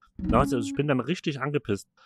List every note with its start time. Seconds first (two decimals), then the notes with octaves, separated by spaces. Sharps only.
0.19 F#3
0.24 D#4
0.29 B3
0.34 G#3
0.39 C#4